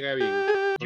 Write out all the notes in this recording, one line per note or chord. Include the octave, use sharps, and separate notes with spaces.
G4
G#4
G4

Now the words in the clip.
cae bien. No